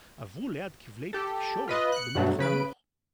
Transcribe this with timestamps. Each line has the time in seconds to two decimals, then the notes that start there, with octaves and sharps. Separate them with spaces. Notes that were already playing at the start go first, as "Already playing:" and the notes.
1.13 G4 A4
1.68 F4 B4 D#5
1.92 F#6 C#7
2.15 G2 B2 F#3 A3
2.39 C#3 B4 D7